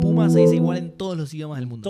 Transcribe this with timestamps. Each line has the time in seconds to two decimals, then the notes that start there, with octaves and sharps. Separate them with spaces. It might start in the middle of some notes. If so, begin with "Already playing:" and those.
Already playing: E3 B3
0.34 A4 C5